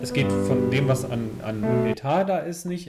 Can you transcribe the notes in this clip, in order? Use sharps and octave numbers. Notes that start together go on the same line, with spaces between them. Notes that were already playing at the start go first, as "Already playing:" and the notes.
Already playing: B3
B3
G2
B3
B2 G3
B2 A3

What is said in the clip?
Es geht von dem, was an, an Etat da ist, nicht.